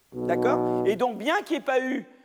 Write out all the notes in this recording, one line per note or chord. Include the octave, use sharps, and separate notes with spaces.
B1 B2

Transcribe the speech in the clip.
D'accord? Et donc, bien qu'il n'y ait pas eu,